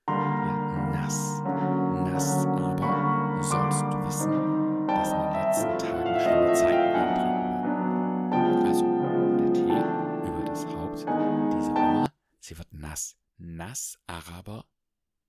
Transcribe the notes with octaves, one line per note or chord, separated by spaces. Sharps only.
D3 G3 A#3 A#5 C6
D3 G3 A#3
D3 F#3 A#3 C#4
D3 F#3 A#3 C#4
D3 G3 A#3 B5 C#6
D3 G3 A#3 C6 D6
D#3 G3 C4 D#4
D#3 G3 C4 D#4 G5 A5
D#5
E5
A2 F3 A3 C4 F4
F#5
F5
E5
A2 F3 A3 C4 F4 D#5
E5
F5 G5
F#3 B3 D4 F#5 G#5
F#3 B3 D4
C#3 F3 G#3 B3 G5 A5
C#3 F3 G#3 B3
E3 A3 D4 G5 A5
E3 A3 D4
D#3 G#3 B3 D#4 F#5 G#5
D#3 G#3 B3 D#4 G5 A5